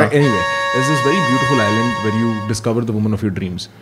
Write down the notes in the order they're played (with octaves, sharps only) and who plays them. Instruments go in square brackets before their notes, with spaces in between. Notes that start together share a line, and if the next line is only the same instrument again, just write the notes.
[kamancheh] C#5 A#5